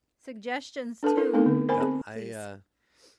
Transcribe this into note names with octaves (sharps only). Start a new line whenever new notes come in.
D4 A4 B4 A5
E4 A4 A#4
A3 B3 C4 D#4 A4 A#4
D3
A#4 C5 G#5 B5
C4 G#4